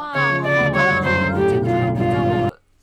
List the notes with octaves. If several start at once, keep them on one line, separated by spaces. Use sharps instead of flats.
C#3 C#5
F3
C#3 D5
D2
G3 C#5
F#2
F#2 C5
D3
A2 G4
B1
B1 F4
B1
G2 F4
G#1